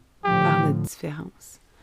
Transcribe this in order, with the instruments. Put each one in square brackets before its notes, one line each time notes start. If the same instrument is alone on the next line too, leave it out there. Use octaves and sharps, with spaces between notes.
[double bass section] A2 D3 F3 [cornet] G4